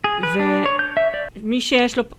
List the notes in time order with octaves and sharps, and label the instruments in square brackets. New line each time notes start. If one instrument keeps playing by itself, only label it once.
[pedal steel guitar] G#4
B4
D4
C#5
G6
E5
D5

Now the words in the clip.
ומי שיש לו